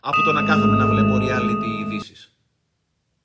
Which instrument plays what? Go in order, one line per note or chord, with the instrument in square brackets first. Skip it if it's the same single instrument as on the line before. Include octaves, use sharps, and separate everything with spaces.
[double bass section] G#1 G#3 A3 [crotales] D#6 E7